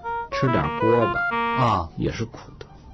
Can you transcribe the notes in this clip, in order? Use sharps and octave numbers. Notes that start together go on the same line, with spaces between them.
A#4
C#5
E4
A#3
B4
F4
F5
A#3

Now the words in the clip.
吃点锅巴啊也是苦的，